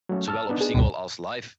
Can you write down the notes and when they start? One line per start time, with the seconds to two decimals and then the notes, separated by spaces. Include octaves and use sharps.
0.09 F#3 A3 C#4
0.28 A5 E6 F6
0.49 B3 D4 D#4
0.61 G#4
0.74 C#2 G2 B2